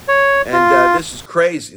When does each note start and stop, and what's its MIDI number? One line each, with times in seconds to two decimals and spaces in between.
0.08 0.42 73
0.53 0.97 65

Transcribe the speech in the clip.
and uh, this is crazy.